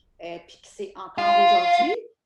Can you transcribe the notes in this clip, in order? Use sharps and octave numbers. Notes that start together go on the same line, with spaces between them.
F4